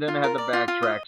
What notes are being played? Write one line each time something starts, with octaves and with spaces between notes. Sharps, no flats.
F4
A#4
D5
F4
F4
D#5